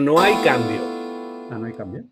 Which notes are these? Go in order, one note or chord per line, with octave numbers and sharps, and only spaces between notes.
A3 B3 D4 E4 F4 G4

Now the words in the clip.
no hay cambio. Ah, no hay cambio.